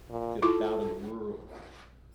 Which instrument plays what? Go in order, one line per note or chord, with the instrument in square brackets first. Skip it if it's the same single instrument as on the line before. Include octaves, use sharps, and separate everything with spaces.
[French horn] A#2
[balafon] E4 F4 D6 [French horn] A4